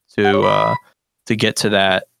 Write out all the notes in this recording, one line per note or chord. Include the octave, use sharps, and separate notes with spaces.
F#5
C#5
B5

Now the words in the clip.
to uh to get to that